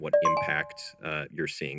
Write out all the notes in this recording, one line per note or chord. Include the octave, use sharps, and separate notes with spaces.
D5
C6
G#5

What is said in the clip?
what impact uh, you're seeing.